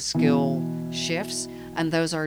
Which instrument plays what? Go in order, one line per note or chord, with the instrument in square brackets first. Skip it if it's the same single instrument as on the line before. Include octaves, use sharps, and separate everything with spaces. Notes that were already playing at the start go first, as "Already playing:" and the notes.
[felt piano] B2 E3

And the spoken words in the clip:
skill shifts, and those are